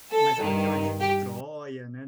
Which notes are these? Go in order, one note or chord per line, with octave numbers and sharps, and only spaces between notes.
A4
G2 D#3
G4